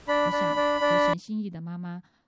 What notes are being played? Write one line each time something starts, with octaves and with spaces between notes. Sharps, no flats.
D4 B5
D4
D4
D4